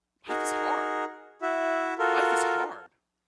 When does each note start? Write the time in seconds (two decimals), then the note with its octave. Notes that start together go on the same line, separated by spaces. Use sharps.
0.29 D#4 F#4 G#4 A#4
1.42 E4 F#4 E5
1.99 F4 F#4 A4 A#4